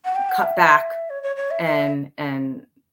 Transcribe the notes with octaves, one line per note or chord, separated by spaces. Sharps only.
F#5
G5
F#5
E5
C#5
C#5
C#5
E5
E5